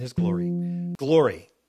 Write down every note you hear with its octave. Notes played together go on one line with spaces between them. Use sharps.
F3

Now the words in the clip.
his glory. Glory